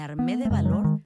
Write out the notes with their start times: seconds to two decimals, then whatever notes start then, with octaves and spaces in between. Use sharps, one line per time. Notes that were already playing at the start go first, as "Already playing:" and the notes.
0.19 B3
0.45 A3
0.50 F#2 C#3 G#3
0.65 F#3
0.72 G#3
0.84 D#3